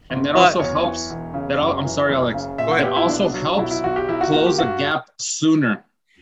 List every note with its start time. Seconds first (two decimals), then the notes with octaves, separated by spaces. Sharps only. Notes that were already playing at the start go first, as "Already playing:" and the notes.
0.10 G1
0.34 F#3
0.59 E2 C#5
0.84 E3
1.10 E1
1.34 C#3
1.59 F#2
1.84 E3
2.09 F#1
2.34 C#3
2.58 A#2 E5
2.71 F#5
2.83 B3 G4
2.96 E4
3.09 B1 D4
3.34 F#3
3.58 B2 E4
3.71 E4
3.83 B1 F#4
3.96 G4
4.09 B1 E4
4.21 F#4
4.33 A#3 F#4
4.46 G4
4.58 G2 F#4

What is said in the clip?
And that also helps. That all, I'm sorry, Alex. Go ahead. That also helps close the gap sooner.